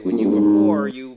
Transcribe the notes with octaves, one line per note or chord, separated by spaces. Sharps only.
F#2
A#2
A2
G2
G#2